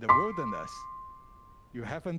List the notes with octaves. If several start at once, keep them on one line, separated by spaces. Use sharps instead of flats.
C6 D6 B6